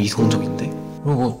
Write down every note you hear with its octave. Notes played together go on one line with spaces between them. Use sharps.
D#3 G#3 B3 D#4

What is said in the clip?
이성적인데? 그리고